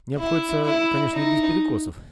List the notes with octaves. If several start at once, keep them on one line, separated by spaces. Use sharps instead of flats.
E4
E4
D#4